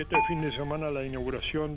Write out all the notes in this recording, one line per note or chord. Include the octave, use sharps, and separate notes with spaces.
A5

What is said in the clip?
este fin de semana a la inauguración